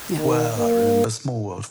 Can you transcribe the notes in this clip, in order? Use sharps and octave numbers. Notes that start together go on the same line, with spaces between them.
D#3
A#3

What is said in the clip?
Yeah. Well, I remember Small World.